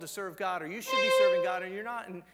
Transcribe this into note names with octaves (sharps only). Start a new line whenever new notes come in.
C5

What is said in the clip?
to serve God, or you should be serving God, and you're not, and,